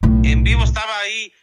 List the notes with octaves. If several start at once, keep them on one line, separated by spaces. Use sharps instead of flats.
B1 A2